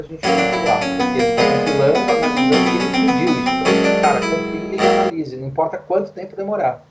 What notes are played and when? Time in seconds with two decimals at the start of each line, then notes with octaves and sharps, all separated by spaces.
0.23 A2 F#3 A#3 C#4
0.38 D4
0.53 E4
0.66 D4
0.81 C#4
1.00 B3
1.19 A#3
1.37 A#2 F3 G#3 B3
1.67 C#4
1.95 B3
2.08 A#3
2.23 B3
2.37 C4
2.52 B2 F#3 A3 C4
2.66 B3
2.80 C#4
2.94 C4
3.08 B3
3.27 B3
3.46 C4
3.65 G#2 D#3 F#3 A3 C#4
3.84 D4
4.03 D#4
4.22 E4
4.78 G#2 D#3 F#3 A#3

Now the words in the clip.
a gente compilar. Porque a gente está compilando, analisando e ele pediu isso para a gente. Cara, compile e analise, não importa quanto tempo demorar.